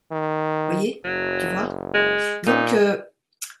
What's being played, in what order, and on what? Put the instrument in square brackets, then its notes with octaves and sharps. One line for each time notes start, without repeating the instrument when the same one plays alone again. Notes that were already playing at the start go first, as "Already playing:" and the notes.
[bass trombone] D#3
[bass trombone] F#1 [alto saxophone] F#3
[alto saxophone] G#3
[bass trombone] A#2 [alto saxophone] D#4